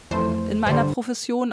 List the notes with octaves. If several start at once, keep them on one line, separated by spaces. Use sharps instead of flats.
F2 E3 A3 C5
G2 D3 G3 C5